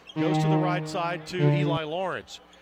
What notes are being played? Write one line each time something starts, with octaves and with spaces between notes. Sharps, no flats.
D#3
D3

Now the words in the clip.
Goes to the right side to Eli Lawrence.